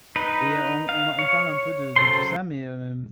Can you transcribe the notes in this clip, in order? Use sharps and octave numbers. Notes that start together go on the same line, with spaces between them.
D#4 B4
F5
C#5
C#3 F#3 A4 C5 C6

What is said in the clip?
Et on, on, on parle un peu de, de tout ça, mais euh,